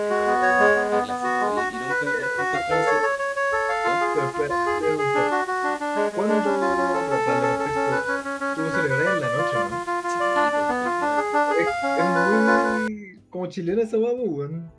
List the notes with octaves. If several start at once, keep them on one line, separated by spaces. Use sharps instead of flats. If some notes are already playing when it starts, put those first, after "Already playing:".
Already playing: G#3
F#4
B3
C#5
G#3
B3
B3
B3
F#4
G#3
F#4
F#4
B4
B4
B4
F#4
F5
A4
C#5
C#5
C#5
C#5
A4
F5
F4
G#4
F4
F4
F4
G#4
G#4
G#4
D4
F#4
F#4
D4
D4
G#3
G#3
D4
C#4
F4
C#4
A4
A4
C#4
A4
A4
C#4
B4
C#4
C#4
C#4
C#4
B4
B4
D5
D5
F4
F4
F4
F4
F4
D5
D4
D4
B3
F4
D4
G#4
D4
G#4
F5
C#4
F4
B4
C#4
F4
B4